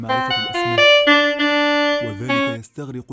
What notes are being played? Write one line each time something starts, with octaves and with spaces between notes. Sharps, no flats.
C4
F#5
F4
D5
D4
D4
C#4